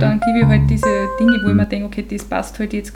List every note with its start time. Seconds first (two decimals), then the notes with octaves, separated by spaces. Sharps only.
0.22 F5
0.42 C#2
0.83 C5
1.28 F#6
1.47 G2